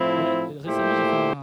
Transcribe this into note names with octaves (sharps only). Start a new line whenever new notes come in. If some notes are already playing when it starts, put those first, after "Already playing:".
Already playing: A2 F3 C4 E4
A#2 A3 E4 G4 C5